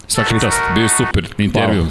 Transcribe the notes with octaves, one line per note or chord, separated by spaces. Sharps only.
A3 D#4 F#4 A4
A#4